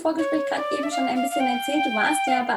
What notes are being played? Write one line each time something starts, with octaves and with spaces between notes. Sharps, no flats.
C#5
D5
E5
F5
F5
F5
G5
F5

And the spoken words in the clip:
Vorgespräch gerade eben schon ein bisschen erzählt, du warst ja bei